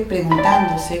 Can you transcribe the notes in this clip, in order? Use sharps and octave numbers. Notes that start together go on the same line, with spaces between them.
B5
D5
A5
G5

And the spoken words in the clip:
preguntándose